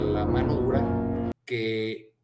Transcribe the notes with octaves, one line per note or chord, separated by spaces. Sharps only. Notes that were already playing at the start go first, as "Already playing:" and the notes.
Already playing: F#1 F2 F3 B3 D#4
B1 A#2 F3 B3
F#2 F3 A#3
F3 A#3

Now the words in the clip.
la mano dura que